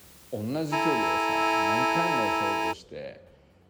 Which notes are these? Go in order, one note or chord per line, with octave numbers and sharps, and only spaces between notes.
E4 A4 G#5 A#5